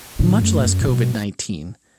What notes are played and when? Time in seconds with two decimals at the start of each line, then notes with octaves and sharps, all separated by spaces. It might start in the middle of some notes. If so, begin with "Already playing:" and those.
0.19 A2 D3
0.42 F#2 A3
0.60 A2
0.65 F#2
0.81 A2
0.87 B2 F#3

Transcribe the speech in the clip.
much less COVID 19,